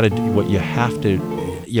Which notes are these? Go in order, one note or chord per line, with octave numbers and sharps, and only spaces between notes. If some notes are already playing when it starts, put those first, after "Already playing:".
A#2 A4
F3 A3
D#2
D3 A3
D#2
D3 F3 A3
A4
F2 A#4
A#4